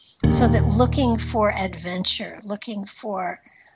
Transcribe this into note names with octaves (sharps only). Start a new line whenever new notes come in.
D#2 A#2